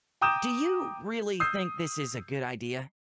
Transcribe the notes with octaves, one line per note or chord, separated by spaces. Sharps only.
G5 A#5 D6 D#6 G6 E7
D#6 E6 G6 C7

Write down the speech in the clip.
Do you really think this is a good idea?